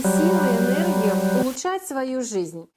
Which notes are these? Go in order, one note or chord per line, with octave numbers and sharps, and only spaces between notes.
F#3 G3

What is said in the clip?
силы и энергию улучшать свою жизнь.